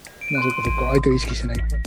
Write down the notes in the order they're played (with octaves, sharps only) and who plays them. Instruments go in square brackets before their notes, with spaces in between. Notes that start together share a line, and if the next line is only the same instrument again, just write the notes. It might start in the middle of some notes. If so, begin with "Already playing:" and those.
[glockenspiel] D7
D#7
F#6
C6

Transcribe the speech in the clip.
まあそっかそっか、相手を意識してないから。